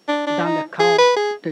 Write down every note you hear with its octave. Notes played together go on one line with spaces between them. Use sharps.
D4
D4
D#4
G#4
B4
G#4